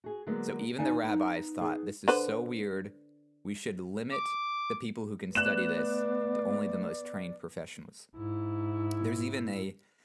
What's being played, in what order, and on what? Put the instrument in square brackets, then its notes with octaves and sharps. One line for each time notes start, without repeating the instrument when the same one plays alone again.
[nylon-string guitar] F#4 G#4
D3 F#3 G#3 A#3 B3
D#2 D#4 D5 F5 G#5
B3 D#4
B3 G#4
[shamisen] D3 B4 C5
[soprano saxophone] D6
[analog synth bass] A3 [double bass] B3 [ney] D5 [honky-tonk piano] F#6 E7
[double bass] G#2 E4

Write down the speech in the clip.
So even the rabbis thought this is so weird, we should limit the people who can study this to only the most trained professionals. There's even a